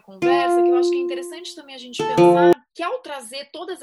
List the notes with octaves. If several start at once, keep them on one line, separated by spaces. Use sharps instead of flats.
F4
A4
F3